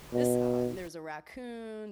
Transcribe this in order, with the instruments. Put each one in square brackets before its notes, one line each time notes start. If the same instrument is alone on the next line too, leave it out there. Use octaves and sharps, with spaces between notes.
[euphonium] B2